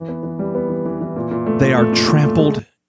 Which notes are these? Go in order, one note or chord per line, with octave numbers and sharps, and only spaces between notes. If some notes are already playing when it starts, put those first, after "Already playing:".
Already playing: E3
B3
E3
G3
B3
E3
E3
E3
A#2
A#2
A3
A#2
A3
A#2
A#2
A3
G#3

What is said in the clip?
they are trampled